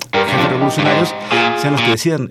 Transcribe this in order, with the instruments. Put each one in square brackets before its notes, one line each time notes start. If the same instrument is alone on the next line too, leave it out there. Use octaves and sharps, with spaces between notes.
[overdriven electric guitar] G2 [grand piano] G4 A#4
[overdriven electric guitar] G2
[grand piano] G4
[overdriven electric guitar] F2 [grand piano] D4 F4
[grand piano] D#4 G4
[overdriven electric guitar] G2
[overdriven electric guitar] G#2 [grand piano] D#4 G4
[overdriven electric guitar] A#2 [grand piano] F4 G#4
[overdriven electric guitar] A#2